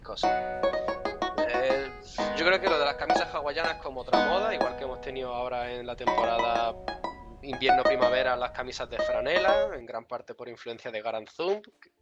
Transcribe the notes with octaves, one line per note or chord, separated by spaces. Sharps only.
F#3 B3 D#4 F#5
C#5
D#5
C#5
G#4
F#4
D#4
F#4
G#4
D#3 G#3 B3 D#4
B4
F#5
G#5
G#5
G#3 B3 D#4 F#5
G#5
F#3 D#4 B5
B5
G#5
B5
G#5
G#5
B5
G#5
F#5
D#5
G#3 D#4 D#5
D#5
D#5
C#5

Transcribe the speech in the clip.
cosas. Eh, yo creo que lo de las camisas hawaianas es como otra moda, igual que hemos tenido ahora en la temporada invierno-primavera las camisas de franela, en gran parte por influencia de Garanzum,